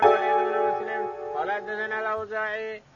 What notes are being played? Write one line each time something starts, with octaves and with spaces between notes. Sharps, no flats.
F#4 G#4 A4 D5 G5 G#5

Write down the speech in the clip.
الوليد بن مسلم. قال دثنا الأوزاعي.